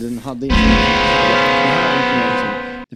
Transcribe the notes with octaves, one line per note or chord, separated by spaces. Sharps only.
C#3 A3 B3 C#4 F4 B4 C5